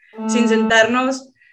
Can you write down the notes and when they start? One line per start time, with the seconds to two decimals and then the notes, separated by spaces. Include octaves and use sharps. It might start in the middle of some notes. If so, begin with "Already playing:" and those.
0.16 A3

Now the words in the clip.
sin sentarnos